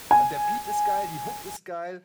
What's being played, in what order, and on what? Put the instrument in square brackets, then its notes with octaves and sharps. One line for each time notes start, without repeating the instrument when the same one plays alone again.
[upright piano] G#5